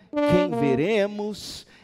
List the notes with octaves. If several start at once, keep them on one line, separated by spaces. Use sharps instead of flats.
D4
A#3